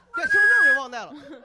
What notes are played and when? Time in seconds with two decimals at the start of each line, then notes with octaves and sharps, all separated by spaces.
0.14 F6
0.22 G6
0.29 G#6